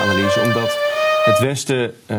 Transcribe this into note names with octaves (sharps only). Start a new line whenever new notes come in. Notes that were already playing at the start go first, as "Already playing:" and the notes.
Already playing: C5
D5
D#5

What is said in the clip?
analyse... omdat het Westen